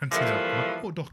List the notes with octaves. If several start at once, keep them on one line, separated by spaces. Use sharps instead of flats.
A#2 E3 F3 G3 A3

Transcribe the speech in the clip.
hat die das gemacht. Oh, doch,